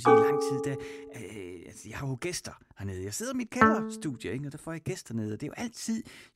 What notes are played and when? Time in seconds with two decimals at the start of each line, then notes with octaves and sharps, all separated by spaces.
0.05 C#4 G#4 A4 G#5 D6 D#6
3.61 A3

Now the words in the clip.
sige i lang tid, da, øh, altså, jeg har jo gæster hernede. Jeg sidder i mit kælderstudie, ikke? og der får jeg gæster nede, og det er jo altid,